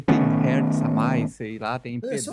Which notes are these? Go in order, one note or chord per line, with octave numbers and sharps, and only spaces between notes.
D#3 A3 B3 C#4